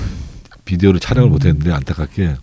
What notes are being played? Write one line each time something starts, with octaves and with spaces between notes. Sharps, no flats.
C#3